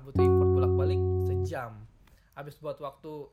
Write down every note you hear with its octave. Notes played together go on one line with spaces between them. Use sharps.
F#2 F#4